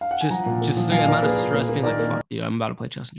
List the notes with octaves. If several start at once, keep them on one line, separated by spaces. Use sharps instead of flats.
F5
F#5
G#5
F3 F#5 A#5
A#2
A#3
F3
F3 F5 G#5
A#2 A#4 D5
A#3 G#4 B4
A#2
A#3
A#3
D#3 A#4 D5
A#3